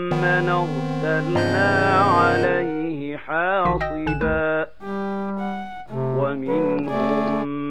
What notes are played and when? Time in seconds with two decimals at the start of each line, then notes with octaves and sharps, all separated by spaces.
0.11 D#3 B3
0.68 C4
1.35 E2 G#2 C#3 B3 D4 D#5 G6
2.08 A#4 F#5
3.65 A#1 D#3 F#4 B6
3.81 D#5 G5 E6 A#6
4.06 A1 D3 G#5 F#6 E7
4.21 G#1 D2 B4
4.82 G3 G4
5.39 F#5
5.88 C3 A3
6.47 F#3 A3 B4
6.86 A3 G#4 D5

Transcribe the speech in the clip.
من أرسلنا عليه حاصبا ومنهم